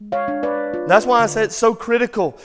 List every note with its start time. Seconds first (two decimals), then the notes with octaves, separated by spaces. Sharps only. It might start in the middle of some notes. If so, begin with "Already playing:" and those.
Already playing: G#3
0.12 C#5 F5
0.28 D4
0.43 B4 D5
0.74 F4
1.19 D3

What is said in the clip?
That's why I say it's so critical.